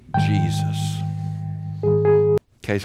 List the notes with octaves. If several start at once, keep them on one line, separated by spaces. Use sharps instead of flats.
G#2 D#3 G3 G5
G#2 D#3 G3 G#4
G#4